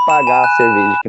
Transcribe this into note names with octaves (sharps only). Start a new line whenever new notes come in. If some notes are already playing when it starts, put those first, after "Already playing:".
Already playing: B5
E7
G#5
F#6
E7
G#5